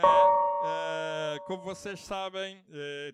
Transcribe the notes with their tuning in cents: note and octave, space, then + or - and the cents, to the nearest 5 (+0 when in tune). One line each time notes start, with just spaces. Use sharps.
D5 -35 A#5 +0 C#6 +0